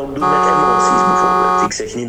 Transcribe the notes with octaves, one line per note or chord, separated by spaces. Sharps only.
F#3 G#4